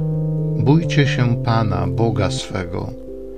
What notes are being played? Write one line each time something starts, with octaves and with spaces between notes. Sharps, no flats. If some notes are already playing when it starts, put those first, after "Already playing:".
Already playing: D#3
D3
D3
C3
C3